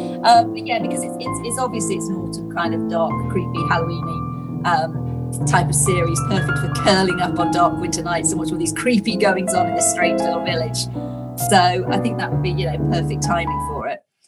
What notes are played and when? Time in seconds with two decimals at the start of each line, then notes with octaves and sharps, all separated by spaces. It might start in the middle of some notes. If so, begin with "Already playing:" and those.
Already playing: A2 F3 B3 D4 F4
0.34 A2
0.80 F3 B3 D4 F4
1.26 A1 C6
1.72 A2 E3 A3 E4
2.18 A1
2.64 A2 E3 A3 E4
3.10 E1 C6
3.56 E2 D3 D6
4.02 E1 D6
4.49 E2 D3
4.95 E1
5.41 D2 D3
5.86 E1 D6
6.17 E6
6.32 D2 D3 G#6
6.49 F6
6.72 D6
6.79 G#1 E6
7.10 F6
7.25 G#2 E3
7.40 G#5
7.72 G#1
8.17 G#2 E3
8.63 A2
9.09 F3 G#3 C4 E4
9.47 E5
9.55 A2 F5
9.72 F5
9.78 E5
10.01 F3 G#3 C4 E4 E5
10.20 G#5
10.25 F5
10.47 B1 E5
10.93 B2 B3 D4
11.40 B1 F5
11.85 B2 B3 D4
12.32 D2
12.78 D3 G#3 B3 E4
13.23 D2 G#5
13.47 B5